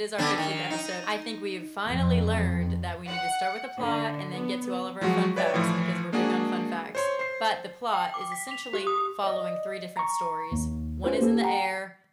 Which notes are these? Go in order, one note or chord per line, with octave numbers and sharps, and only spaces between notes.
D3 B3 D4
D#3
D#4
F2
F#5
D3
B3
F3 F#3 G#3 F#4
B4 C#5 D5 E5 G5
A2 E3 F3
G#3 A#3 D4 F#4 G#4
C5 C#5 C6
C5 C7
G5
D6
B6
F7
G4
D#6
D5 D#5
A#5 C#6
D#2
C#4 F4 B4 C5
A#3 G4 A4
F#5 G5 A#5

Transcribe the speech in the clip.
is our 50th episode, I think we've finally learned that we need to start with the plot and then get to all of our fun facts because we're big on fun facts. But the plot is essentially following three different stories. One is in the air,